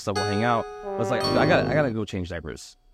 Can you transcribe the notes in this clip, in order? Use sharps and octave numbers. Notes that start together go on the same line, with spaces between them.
G#4 F#5
G3
G#1 A#2 D#5 C#6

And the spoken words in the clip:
stuff. We'll hang out. But it's like dude, I got I gotta go change diapers.